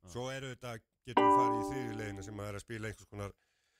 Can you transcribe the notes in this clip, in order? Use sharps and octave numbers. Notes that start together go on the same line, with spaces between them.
D4 G4 B5